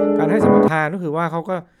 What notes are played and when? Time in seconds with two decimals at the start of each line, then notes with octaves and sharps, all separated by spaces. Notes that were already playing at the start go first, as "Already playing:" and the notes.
Already playing: G#3 D4 A4 D5
0.41 A2 G#3 B3 D4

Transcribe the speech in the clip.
การให้สัมปทานก็คือว่าเขาก็